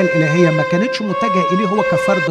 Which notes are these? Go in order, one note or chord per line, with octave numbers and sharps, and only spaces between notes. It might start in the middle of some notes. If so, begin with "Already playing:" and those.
Already playing: C5
C#5
C5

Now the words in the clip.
الإلهية ما كانتش متجهة إليه هو كفرد